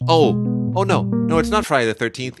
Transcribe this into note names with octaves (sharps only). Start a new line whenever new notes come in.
B2
G#3
B3
A#2
G3
A#3
C2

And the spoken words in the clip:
Oh, oh no, no, it's not Friday the Thirteenth.